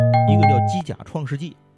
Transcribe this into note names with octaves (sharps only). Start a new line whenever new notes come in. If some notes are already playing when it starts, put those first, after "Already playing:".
Already playing: A#2 D#5
G5
G#2
G5